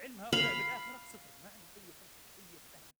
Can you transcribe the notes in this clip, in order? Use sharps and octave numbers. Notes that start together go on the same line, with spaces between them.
F5 B5